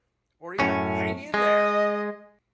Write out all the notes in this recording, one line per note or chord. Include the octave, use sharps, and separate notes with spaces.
F#2 A2 C#4
G#3 D#5